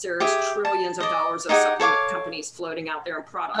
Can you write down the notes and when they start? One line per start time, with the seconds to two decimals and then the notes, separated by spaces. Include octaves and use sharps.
0.20 G4 G#4 E5
0.65 A5
1.00 D5 D#5
1.49 D#4 G4 G#4 F#5
1.80 A4 C#5 F5 D6